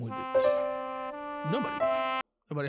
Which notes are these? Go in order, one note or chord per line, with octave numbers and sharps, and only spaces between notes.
C4
C5
C4 D5
D4
C4 E5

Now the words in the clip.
with it. Nobody. Nobody